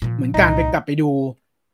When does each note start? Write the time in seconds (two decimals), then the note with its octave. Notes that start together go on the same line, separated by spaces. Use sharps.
0.02 A#2 F3
0.34 C2 A#2 D#4